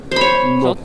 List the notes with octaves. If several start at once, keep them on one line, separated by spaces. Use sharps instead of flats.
C5 C#5 B5